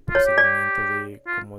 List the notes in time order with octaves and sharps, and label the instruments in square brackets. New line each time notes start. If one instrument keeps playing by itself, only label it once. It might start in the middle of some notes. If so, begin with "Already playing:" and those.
[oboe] F4
[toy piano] C#5
[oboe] G4
[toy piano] D5
[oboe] G4
F4